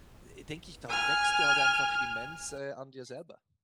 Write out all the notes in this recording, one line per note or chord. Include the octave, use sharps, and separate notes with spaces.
G#5 F6